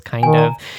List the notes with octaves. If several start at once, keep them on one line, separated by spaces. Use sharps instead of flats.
D#3 G#5
A#5